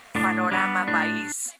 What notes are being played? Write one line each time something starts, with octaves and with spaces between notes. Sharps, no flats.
A2 D4
G3 B3 D4
A2 D4